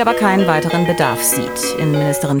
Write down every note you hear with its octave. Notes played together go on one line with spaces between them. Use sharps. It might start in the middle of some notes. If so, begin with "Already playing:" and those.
F4 B4 D#5
B3
F4 B4 D#5
F4
A#4 D#5 G#5
F4
A#4 D#5 G#5
A#3
C#4 F#4 B4
A#3
C#4 F#4 B4
F#4
C#5 G#5
F#4